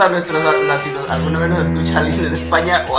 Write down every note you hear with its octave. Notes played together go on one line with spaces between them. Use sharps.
G4
E2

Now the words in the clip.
a nuestros, a- la- si nos- alguna vez nos escucha alguien de España o